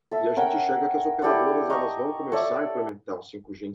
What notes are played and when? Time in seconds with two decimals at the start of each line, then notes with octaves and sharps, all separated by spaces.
0.11 A4 E5
0.36 C#4 A#4 F#5 G5
1.22 E4 G4 A4 D5
1.70 D#5 A#5 C#6
2.32 A4 C#5 D5 E5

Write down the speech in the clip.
e a gente enxerga que as operadoras elas vão começar a implementar o 5G em